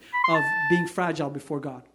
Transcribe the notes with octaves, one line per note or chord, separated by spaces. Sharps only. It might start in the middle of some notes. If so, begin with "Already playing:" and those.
B5
C6
A5